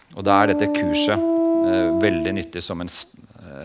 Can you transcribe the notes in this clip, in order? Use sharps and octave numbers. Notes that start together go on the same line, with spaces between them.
D4
E4